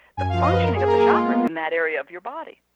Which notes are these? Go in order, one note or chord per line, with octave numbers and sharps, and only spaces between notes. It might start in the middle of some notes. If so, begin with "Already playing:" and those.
F#2 G#5
F5
F3
D#5
F#2 B4
F#2 A#4
G#4
A#3
A#4
A#3 G#4
G#3 F4
B3